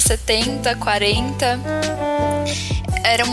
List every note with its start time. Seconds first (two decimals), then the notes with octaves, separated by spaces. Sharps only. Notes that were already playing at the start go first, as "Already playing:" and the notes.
1.66 D#4
1.97 D4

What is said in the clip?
70, 40. Eram